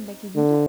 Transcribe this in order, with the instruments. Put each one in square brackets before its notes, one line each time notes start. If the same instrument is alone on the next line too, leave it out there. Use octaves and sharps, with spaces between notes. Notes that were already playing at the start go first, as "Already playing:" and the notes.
[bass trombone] D3